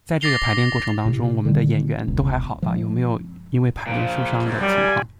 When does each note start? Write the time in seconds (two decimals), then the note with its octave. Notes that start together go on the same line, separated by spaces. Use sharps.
0.21 D6 A6 A#6 C7 F7 G7
1.05 A2 C3
1.45 D3 D#3 G3
2.08 E1 C#2
2.62 F3 G#3
3.86 A#2 F3
4.46 F#2
4.60 G3
4.78 G#5